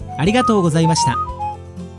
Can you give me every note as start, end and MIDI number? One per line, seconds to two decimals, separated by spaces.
0.08 0.21 78
0.26 0.37 78
0.39 0.49 87
0.54 0.66 84
0.70 0.79 70
0.83 0.92 81
0.96 1.10 82
1.13 1.24 87
1.26 1.35 83
1.38 1.48 80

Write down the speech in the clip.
ありがとうございました